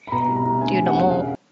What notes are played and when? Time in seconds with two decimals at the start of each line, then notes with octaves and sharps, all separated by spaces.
0.07 B5
0.12 B2 A#5
0.28 C2
0.36 A#5
0.45 C2
0.61 D2 G#5
0.77 C3
0.86 F#5
0.94 E1
1.10 C#3 F5